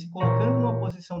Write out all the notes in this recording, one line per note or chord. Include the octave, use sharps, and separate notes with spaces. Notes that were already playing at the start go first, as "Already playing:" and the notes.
A#2 E3 G4 C#5 A#5